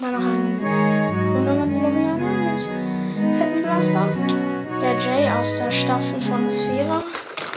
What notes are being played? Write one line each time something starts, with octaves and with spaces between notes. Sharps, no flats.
F#3 B3 F#4
D#3 G#3 D#4 G#4 C#5
G#2 F#3 D#4 F#4
F#2 D#3 G#3 C#4
C#3 G#3 B3 G#4
D#3 F#3 B3
G#3 B3 D#4
D#3 F#3 D#4 B4
B2 F#3 C#4 F#4
B2 F#3 D#4 F#4 C#5
G#2 G#3 D#4 B4 D#5
B2 F#3 C#4
C#3 G#3 B3 G#4
G#2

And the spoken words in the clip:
Dann noch ein grüner Mandalorianer mit fetten Blaster. Der Jay aus der Staffel von Asphera.